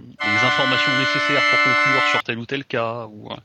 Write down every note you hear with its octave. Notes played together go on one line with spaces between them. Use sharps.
D4 E5 F#5 C6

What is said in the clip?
les informations nécessaires pour conclure sur tel ou tel cas, ou,